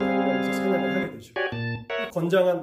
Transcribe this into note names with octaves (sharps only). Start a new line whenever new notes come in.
G3 C4 G#4 F5
F#4 G4 C#5 D5 G#5
A#2 A5
A#4 C#5 E5 F#5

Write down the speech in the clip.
달려가서 사냥을 하게 되죠. 건장한